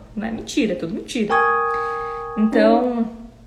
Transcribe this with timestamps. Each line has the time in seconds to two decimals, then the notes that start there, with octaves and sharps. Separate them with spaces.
1.30 A#4 G5 G#5 C#6 D#6 G#6
2.52 C#4 D#4 C#5